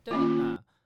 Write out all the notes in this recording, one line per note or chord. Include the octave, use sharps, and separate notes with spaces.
D#3 A#3 C#4 F4